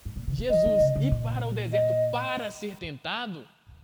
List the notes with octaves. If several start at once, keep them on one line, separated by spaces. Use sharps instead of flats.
G#2
A#2
C#3
D#3
F#3 D#5
D#3
C#3
C#3
A#2
D#5